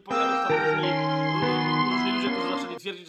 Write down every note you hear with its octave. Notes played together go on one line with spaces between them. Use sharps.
A#3 C4 G#4 B4 G5 E6
D#3 A#4 G#5 A5 F#6
C#4 C6
D#3 B3 F#4 B5
E4
A#3 C#4 D4